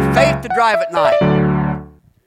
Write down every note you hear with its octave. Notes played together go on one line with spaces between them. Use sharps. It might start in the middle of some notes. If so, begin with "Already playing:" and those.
Already playing: C#2 C#3 F#3
E5
F#5
E5
D5
E5
D5
D2 D3 F#3